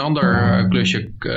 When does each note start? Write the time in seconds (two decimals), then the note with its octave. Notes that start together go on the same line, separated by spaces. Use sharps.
0.22 F#3
0.34 G#2
0.45 F#3